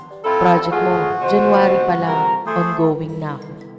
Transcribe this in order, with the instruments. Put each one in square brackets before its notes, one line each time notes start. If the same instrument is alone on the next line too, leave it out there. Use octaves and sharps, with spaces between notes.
[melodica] C4 E4 F4 [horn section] A4
[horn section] A3 F4 G#4 [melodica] F#4
[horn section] B2 C5
C3 A#4 A#5
[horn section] A3 [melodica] G#4 C5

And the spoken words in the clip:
project mo, January pa lang, ongoing na ako.